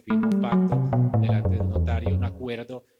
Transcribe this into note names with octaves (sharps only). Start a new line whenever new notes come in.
A3
A3
G3
F#3
C3
B2
A2
A2
F#2
F#2
E2
F#2